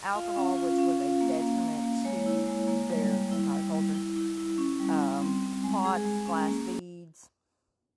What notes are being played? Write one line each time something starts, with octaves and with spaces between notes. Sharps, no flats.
F4 F5
C#4
F4
C#4 F5
C#4
A#3
A#3
A#3
A#3
G#3 C#5
E4
G#3
A#3
G3
G3
E4
G3
G3
E4
E4
E4
C#4
G3
G3
C4
C4
G#3
G#3 G#4
G#3
C#4
A#3